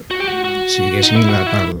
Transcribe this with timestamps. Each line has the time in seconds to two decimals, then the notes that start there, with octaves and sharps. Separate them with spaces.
0.11 F#4
0.20 G4
0.27 F#4
0.44 F#4
1.03 D#4
1.16 E4
1.29 F#4
1.47 E4